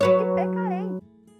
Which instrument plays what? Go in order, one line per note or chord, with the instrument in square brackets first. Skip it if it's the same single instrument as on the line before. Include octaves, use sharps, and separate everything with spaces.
[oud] F#3 B4 C#5